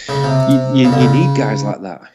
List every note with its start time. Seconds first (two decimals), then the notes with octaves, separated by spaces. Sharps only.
0.09 C#3
0.24 C3
0.84 C#3
0.92 D3
1.00 C#3